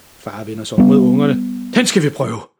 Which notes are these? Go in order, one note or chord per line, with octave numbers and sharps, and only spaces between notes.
G3 B3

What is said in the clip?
Far vender sig om mod ungerne. Den skal vi prøve.